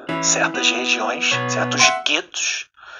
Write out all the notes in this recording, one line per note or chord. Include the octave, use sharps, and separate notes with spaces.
E3 C#4 E4
B3
B2 B3 C#5
E5 F#5 C6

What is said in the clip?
certas regiões, certos guetos,